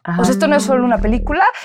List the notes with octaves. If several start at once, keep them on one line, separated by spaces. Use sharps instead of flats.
G3
A3
D#1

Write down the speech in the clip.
Ajá. O sea, esto no es solo una película,